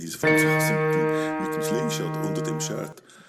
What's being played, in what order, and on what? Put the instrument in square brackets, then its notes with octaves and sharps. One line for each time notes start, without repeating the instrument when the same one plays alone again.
[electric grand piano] D#3 A6 C#7